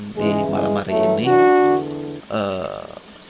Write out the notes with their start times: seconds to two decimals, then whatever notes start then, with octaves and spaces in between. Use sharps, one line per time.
0.17 E2 C#3 E3 G#3
0.53 G#3
0.89 F#2 E3 F#3 A3
1.25 D4 F#4
1.61 E2 D3